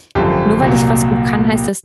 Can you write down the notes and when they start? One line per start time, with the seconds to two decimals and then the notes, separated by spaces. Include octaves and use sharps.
0.15 G#1 F#2 D3 F3 G4
0.62 C2 A#2 F#3